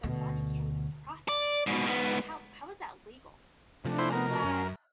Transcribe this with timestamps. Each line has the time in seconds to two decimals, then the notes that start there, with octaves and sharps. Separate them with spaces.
0.03 D2 B2
1.29 D5
1.67 G#2 B2
1.86 G#2 B3
3.85 C3 F3 A3 D4
3.99 E4 C5
4.12 B3 A#4
4.28 B2
4.44 F#2 C#4